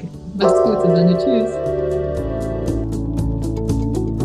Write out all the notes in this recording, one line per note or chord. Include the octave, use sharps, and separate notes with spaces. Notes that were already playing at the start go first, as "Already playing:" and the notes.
F#4 G4 A#4 C5 D5 E5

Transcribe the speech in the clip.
Danke. Mach's gut, Susanne. Tschüss.